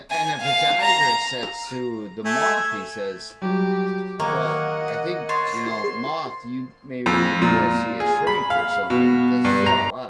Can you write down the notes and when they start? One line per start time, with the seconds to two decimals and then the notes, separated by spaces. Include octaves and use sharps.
0.11 G#5
0.42 F5
0.82 A#5
2.25 A3 E5 G#5
3.42 F#3 G3 F#4 G4
4.20 D#3 A#3 C#5 D#5 F#5
5.29 C5 C#5 A6
5.67 C6
7.06 F2
7.42 A#2
8.00 G#4
8.27 B5
8.50 F5
8.90 B2
9.45 G2
9.66 A#5